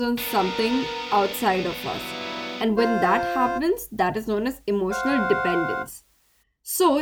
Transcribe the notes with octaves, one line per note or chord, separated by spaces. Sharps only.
B3 D4 A#4
G2 F#3 E4
F4 C5
C5 F5 F#5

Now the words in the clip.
on something outside of us. And when that happens, that is known as emotional dependence. So